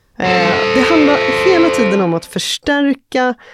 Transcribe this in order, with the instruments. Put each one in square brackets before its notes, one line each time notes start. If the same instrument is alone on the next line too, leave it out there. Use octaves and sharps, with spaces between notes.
[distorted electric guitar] A4 C5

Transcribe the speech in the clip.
Eh, det handlar hela tiden om att förstärka